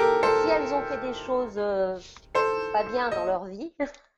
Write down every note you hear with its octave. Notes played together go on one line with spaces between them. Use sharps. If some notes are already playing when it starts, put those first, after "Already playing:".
Already playing: G4 A4 A#4
A4 C5
A4 C5
D#5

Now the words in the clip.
Et si elles ont fait des choses euh, pas bien dans leur vie,